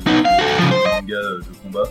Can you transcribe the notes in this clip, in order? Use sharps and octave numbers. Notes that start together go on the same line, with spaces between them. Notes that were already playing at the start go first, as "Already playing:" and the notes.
B3 D#4
F5
F#4 A4
C#3 F3
C5
D#5